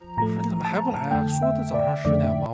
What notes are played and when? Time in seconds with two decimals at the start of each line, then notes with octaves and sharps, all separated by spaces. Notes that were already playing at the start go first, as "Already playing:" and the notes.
Already playing: F3 A#5
0.17 A2 F3 A3 A#5
0.65 A5
1.11 F2 D3 A3 G5
1.42 E5
1.74 D5
2.05 F2 D3 A3 D5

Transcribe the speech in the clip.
说你怎么还不来啊？说的早上十点吗？